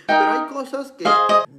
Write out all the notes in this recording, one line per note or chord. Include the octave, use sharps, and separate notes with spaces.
D#4 A#4 D#5 G5
G#4 C5 D#5 F5
D#5